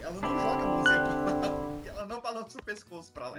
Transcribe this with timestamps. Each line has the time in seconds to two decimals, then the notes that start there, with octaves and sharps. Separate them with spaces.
0.23 D3 C4 D4 E4 G4
0.86 F#6